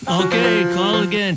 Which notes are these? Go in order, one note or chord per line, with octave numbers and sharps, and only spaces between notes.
F#3
F3
F3
F3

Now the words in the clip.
Bye. Okay, call again.